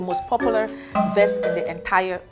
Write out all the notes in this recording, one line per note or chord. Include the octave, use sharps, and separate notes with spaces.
G5
C#4 F#4 C#5
F#3 G#3 D#5 G5 C6
B4
A#4 B4 D5 D#5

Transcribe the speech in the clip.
most popular verse in the entire